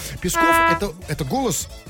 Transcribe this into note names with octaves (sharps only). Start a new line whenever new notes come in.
E4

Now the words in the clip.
Песков это, это голос